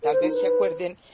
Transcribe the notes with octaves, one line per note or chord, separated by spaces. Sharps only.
A#4
C5
D#4
B4